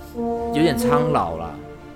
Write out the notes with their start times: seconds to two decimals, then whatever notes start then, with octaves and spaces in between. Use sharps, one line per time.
0.16 A#3
0.80 B3